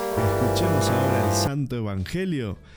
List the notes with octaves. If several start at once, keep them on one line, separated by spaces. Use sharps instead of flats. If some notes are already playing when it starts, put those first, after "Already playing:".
Already playing: G3 A#3
A3
G1 E3 G3
E3
G1 F3
G2 E3
E3
G2 F3
G2 F3
F3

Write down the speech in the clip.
Escuchemos ahora el Santo Evangelio Evangelio